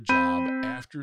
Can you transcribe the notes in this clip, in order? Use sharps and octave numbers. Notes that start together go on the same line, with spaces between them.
C4 B5 G6 D#7